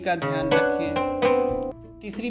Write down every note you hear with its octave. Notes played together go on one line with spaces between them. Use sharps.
C#3
D4 B4 C#5 F#5
C4
B3 C4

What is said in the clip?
का ध्यान रखें। तीसरी